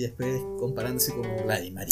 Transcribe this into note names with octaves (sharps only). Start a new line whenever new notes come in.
G3
A3
G3
F#3
G3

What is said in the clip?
después comparándose con Marín.